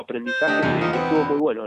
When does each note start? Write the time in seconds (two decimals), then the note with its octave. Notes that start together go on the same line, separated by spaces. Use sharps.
0.27 C5
0.48 A3 D4 G4 D#5
0.62 E2 C3 A3
0.81 F3 D#4
0.93 B3 C4
1.15 B2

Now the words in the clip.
aprendizaje y, estuvo muy bueno,